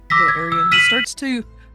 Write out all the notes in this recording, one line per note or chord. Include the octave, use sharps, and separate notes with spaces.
D6 E6 A#6 B6
G#6
E6
F6 B6 D#7 E7 F#7